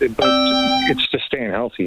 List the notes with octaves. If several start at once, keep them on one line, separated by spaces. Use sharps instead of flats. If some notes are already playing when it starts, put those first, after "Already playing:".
C4 D5 G5 E6